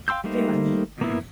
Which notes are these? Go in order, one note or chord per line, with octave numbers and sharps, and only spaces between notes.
F5 G5 C6 E6 G6
G3 A3 A#3 D#4 C5
A#3 B3 E4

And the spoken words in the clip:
テーマ2うん。